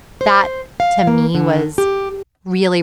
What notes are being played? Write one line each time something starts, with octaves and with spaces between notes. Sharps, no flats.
C5
F5
A#3
D3
G4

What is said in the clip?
that to me was really